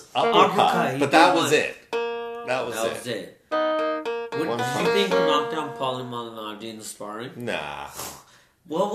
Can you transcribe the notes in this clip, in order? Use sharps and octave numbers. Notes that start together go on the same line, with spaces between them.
A#3
G#3
A#3
C#4
A#3
B3 D#4
A#3
A#3
A#3
B3
G#3
A#3
A#3 C#4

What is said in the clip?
him- uppercut, but that was one. it. That was That it. was it. What, One did you think he knocked down Paulie Malignaggi in the sparring? Nah, What